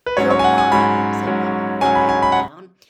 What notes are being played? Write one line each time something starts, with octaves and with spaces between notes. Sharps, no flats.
B4
G#2 F#3 C#4 C#5
C#5
G#5
F#5
G#5
G#2 F#3 C#4 B5
G#2 F#3 C#4
G#2 F#3 C#4 G#5
B5
G#5
B5
F#5